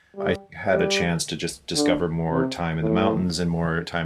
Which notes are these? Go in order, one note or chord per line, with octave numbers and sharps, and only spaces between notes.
G3
G3
D3
C3
A2